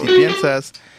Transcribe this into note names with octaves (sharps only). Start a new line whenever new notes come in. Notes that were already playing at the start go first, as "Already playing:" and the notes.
F#4
G4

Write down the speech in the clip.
si piensas,